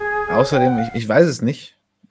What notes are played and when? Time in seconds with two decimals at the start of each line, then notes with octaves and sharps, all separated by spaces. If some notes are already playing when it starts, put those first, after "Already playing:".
Already playing: G#4
0.40 C#5
0.52 G5
0.65 F#5
0.77 F5